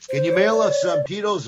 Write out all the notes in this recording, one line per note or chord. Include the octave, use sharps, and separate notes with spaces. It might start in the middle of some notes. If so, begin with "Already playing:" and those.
C5
C5
C#5
D5
C#5
D5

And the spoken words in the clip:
can you mail us some Tito's